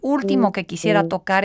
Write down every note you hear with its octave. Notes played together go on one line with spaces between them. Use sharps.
G3
E3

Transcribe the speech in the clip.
último que quisiera tocar